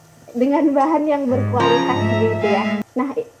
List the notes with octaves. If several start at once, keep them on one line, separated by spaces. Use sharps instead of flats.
G#2 G3
C#3 F3 F#3 A#5
G#2 A3 E5
A2 G#3 E5 F5 G#5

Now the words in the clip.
dengan bahan yang berkualitas gitu ya. Nah,